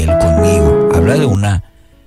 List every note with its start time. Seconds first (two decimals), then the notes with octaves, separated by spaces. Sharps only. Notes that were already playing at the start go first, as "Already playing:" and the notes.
0.08 E3 E5
0.37 G3 G#4
0.65 C#3 G#4
0.95 B3